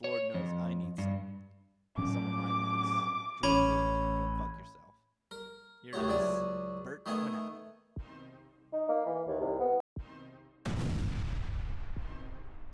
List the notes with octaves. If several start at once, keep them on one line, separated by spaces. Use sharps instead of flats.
C#5
F2
G2
A2 F#3 C#4 D6
A1 C#4 B5 G#6
A#4
D#2 A2 C3 F#4 C#5
C#2 F#3 D4 D5 G#5
D#3 A3 B3 D#5 G#5
D#4
A#3
E3
D#2
C2
B3